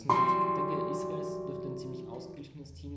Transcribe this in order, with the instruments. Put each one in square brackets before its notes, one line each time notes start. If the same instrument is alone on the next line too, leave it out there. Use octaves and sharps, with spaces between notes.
[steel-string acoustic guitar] E3 F#3 G3 [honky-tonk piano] C6